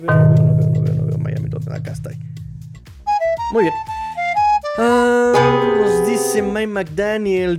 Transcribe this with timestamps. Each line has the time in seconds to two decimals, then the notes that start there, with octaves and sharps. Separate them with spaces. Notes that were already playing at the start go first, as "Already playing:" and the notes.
0.08 G#2 B2 D#3
3.07 G#5
3.20 E5
3.38 A#5
3.58 A5
3.88 A5
4.16 F5
4.35 G#5
4.63 D5
4.89 B5
5.34 C3 B3 G#4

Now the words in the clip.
veo, no veo, no veo, no veo, no veo. Miami, acá está. Muy bien. Nos dice Mike McDaniel,